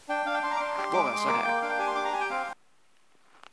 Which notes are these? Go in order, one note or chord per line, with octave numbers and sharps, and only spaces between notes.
D4 G5
D4 F5
G5
D4 C6
A#5
D6
D4 C6
G4
G#3 D6
G#3 D6
C6
A#3 D6
A#3 G5
D4 F5
G5
G4 G#5
C6
D4 D6
A#5
G4 G#5
G5
C4 F5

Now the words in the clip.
bara så här.